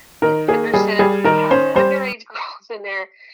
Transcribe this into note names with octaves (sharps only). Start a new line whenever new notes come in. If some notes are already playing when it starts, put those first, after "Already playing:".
D#3 A#4
A#3 G#4
G3 G#4
G3 G#4
D#3 A#4
C#4 C5
G3 C5